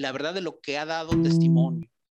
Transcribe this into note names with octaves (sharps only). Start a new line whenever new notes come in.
E3